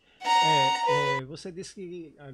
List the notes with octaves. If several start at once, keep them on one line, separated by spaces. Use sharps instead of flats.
F#5 A#5
B4